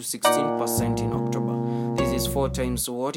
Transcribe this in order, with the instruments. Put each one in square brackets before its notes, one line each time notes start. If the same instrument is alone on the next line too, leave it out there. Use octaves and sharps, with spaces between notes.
[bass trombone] A#2 [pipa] D#4 D5 F#5
[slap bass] A#1 A2 G3
C3 G#3 A#3
[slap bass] C2 F3 F#3 [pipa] C#5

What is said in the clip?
16% in October. This is four times what